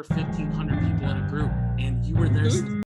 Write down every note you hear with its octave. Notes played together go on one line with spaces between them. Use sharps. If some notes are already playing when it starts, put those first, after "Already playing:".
F1 D#3 F3 G#3
G#1 E2 C#4 D4
G1 G2
A#1
G#2 C3 D#3 F#3
G#3